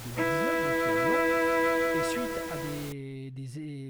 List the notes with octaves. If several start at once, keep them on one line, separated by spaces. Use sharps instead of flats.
E4 B4